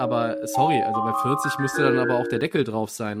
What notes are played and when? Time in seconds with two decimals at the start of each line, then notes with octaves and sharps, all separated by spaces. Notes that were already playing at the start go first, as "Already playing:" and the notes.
Already playing: D#4 C#5
0.54 G5 A5
0.94 C6 D6
1.14 C#6 D#6
1.29 C6 D6
1.44 F6 G6
1.59 G6 A6
1.74 D4 F4 A#4 F#6 G#6
1.93 G#6
2.03 F6 G6